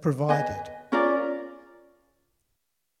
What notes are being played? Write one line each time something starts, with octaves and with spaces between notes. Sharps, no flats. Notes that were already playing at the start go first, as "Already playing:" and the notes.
B4 D#5 G#5
C#4 F4 A#4 D5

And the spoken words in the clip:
provided.